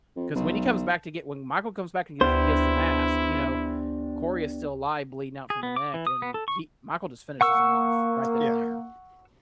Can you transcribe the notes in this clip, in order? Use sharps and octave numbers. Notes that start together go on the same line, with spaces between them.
F2
B1
D2 B3 D4 E4 G4 C5
G#4
B3
D6
E3
D#6
B3
A4
C#6
A#3 F#5 C#6 E6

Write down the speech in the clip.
because when he comes back to get when Michael comes back and gets, gets the mask, you know, Corey is still alive, bleeding out from the neck, and he Michael just finishes him off right then Yeah. and there.